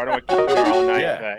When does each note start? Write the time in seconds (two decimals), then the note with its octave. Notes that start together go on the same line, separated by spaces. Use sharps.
0.29 F#4 C#5 F#5
0.38 A#4 D#5
0.47 G#4 C#5 F#5
0.56 F#4 D#5 G#5
0.64 D#4 C#5 F#5
0.72 F#4